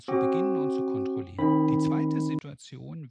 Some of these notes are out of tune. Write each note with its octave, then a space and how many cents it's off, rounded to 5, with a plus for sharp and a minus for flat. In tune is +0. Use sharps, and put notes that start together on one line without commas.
C4 +40 F#4 +25 D6 +40
D#3 +0 C4 +35 B5 +0